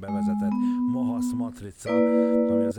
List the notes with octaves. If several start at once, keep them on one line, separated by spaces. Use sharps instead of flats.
G#3
B3
A#3 E4 B4 D5